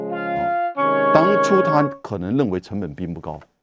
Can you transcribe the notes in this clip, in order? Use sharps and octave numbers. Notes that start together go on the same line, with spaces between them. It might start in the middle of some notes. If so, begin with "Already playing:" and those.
Already playing: C#3 F3 G#3
F4 F5
C3 D#3 G#3 C#4 C#5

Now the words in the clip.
啊当初他可能认为成本并不高，